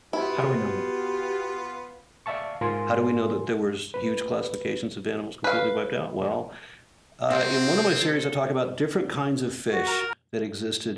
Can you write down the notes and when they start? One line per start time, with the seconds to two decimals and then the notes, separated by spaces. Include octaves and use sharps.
0.13 B2 B3 E4 F4 G4
2.26 D5 E5 F5 A5 C#6
2.61 G#2 F4 A#4 G#5 C6
3.94 B4
5.44 B4 F5
7.31 C3 C4 F#4 E5
8.05 A4
9.71 F#4
9.88 A#4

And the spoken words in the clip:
How do we know that? How do we know that there was huge classifications of animals completely wiped out? Well, uh, in one of my series, I talk about different kinds of fish that existed